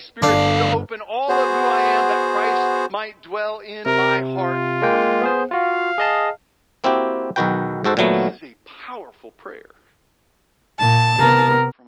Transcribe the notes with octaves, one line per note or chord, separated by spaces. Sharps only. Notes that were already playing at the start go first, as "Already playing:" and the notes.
G1 D2 D3 D4 F5
B3 F#4 G#4 C5
C3 A#4
F4
G#3 A#3 G5
B3 G#4 C5
F4 F#4 F5
G#4 D#5 A5
A#3 C4 E4 F#4 G4
B1 E2 D#3 F#4 B4 G5
G#2 F#4 A4 C5
A#2 D#3 F#3 A3 B3
A#2 A5
C3 B3 A#4